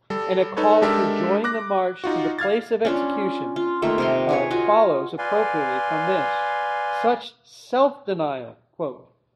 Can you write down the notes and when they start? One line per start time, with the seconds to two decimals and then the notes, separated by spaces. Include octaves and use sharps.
0.10 G3 A4
0.57 D#4 A4 B4 C#5
0.82 G#3 D4 G4 A4 A#4 E5
1.44 D6 F#6 A#6
2.04 D#4 F4 F#4
2.39 F5 F6 G#6 A6
2.85 C#4 D4 F4
3.56 F4
3.82 D#3 A3 A#3 F4
3.98 C3 A#4 C6
4.29 G#4 B4 C#5
4.51 F4 F#4 D#5
5.18 B4 D5 F5 G#5 C6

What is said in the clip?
and a call to join the march to the place of execution uh, follows appropriately from this. Such self denial, quote,